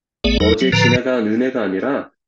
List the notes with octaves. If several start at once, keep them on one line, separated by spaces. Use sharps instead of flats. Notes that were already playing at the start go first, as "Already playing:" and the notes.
A1 A3 B3 G#4 D5
E2 F#3 D#4 A#4
F#3
A2 D3 F3 B4 A#5